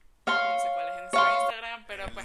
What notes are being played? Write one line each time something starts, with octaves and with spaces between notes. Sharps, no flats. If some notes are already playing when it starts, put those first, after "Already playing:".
C#5 F5 C6
C#5 F5 C6